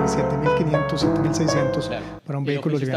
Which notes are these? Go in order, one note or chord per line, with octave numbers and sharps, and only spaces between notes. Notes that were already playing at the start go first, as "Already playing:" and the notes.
Already playing: C#2 C#3 F#3 A3
C5
B4
C#5
A1 G#2 E3
C#5
C5